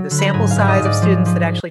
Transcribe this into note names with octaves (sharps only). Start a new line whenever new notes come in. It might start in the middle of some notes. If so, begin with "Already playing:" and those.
Already playing: F#3
D3
B5
A#5
G#2 G#5
F5
G#2
D5
D#5
G#2
D5
F3
F3